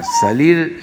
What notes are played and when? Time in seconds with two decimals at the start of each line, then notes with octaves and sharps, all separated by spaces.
0.02 G5
0.07 B5
0.12 A#5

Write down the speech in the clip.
salir